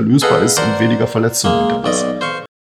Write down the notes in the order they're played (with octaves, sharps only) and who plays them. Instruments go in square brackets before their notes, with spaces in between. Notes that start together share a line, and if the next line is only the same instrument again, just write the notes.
[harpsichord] G#4 A4 B4 D#5 F5 F#5
A#4 C5 D5 F#5
G#3 A#3
B1 D5 D#5
C5 F5 C#6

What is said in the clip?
lösbar ist und weniger Verletzungen hinterlässt.